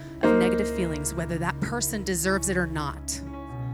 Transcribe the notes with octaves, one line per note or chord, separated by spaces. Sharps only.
A#3 D#4 C5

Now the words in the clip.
of negative feelings, whether that person deserves it or not.